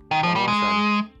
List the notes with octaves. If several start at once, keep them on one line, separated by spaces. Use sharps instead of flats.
D#3
F3
G3
G#3